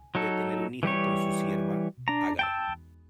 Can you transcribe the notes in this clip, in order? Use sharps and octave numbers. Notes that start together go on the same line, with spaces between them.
F#3 D#4 A4
E3 G3 G4 C#5
D4 A#5
G5 A5 E6